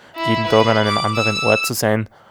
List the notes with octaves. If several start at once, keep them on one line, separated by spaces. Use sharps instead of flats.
E4
B4
D6
E6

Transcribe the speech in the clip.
jeden Tag an einem anderen Ort zu sein